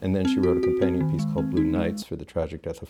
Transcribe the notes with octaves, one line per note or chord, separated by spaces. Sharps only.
C4
F#4
F#4
C4
D#3
G#3
C4
D#4
G#3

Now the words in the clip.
And then she wrote a companion piece called Blue Nights for the tragic death of